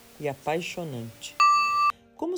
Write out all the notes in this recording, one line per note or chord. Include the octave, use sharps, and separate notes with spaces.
D6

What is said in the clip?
e apaixonante. Como